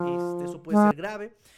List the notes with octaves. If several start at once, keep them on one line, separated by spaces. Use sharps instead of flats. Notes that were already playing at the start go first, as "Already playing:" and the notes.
Already playing: F3
G#3